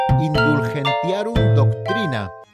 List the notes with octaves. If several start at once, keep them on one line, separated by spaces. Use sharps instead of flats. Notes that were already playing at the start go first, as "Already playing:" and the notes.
Already playing: C5 G5 A#5
C3
A#2 A4 E5 A#5 F6
D5 F5 A#5 D6
A2 A4 C5 E5
E5 G5 C6 G6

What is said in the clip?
Indulgentiarum Doctrina